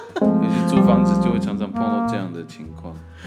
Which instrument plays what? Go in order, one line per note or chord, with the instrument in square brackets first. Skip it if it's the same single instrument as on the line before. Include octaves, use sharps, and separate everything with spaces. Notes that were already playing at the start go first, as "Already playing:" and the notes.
[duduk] F3 [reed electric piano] G#3 A3 C4
[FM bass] G3
[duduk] A#3